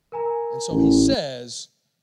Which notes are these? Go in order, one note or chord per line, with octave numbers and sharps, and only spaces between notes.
A#4 G#5 A#5
A1